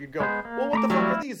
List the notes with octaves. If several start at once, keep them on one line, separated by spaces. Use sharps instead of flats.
G#3 B3 C5
A#3
A3 A#5 B5 D6
E3 F#3 G3 E4 F5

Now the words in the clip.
you'd go, well, what the fuck are these?